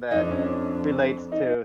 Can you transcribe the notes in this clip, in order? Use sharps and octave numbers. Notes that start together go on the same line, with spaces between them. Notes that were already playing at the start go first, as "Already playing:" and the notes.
F2 D#4
D4
C#4
D4
D#4